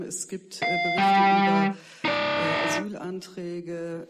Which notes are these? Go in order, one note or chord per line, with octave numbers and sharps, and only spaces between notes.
F5
G3
D#4 D5